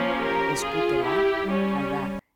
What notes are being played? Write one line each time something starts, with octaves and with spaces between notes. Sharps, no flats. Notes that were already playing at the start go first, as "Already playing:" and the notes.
Already playing: F3 A#3 C#4
G4 A#4
F4 G#4
E4 G4
G3 C#4